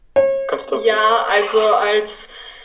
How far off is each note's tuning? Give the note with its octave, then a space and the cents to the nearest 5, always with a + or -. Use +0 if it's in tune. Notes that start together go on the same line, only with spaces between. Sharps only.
C#5 -40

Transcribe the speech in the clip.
Ja, also als